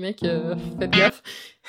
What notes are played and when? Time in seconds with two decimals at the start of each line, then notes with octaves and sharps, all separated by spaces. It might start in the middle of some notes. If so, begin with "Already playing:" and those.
0.21 E3 F3 A#3
0.78 C2
0.93 F3 G#3 C4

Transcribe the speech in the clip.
mecs, euh, faites gaffe.